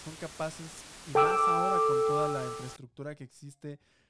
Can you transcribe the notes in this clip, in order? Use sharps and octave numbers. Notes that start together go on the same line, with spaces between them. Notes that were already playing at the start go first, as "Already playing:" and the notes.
A4 G5 D6 E6